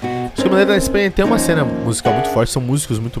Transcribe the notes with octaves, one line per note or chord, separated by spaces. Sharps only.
B2 F#4
C4 C#4 D#4 A#4
D#2 F3 A#3 C#4 D#4
C#4 D4 G#4 A#4 E5 F#5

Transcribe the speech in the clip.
Acho que a maneira da Espanha tem uma cena musical muito forte, são músicos muito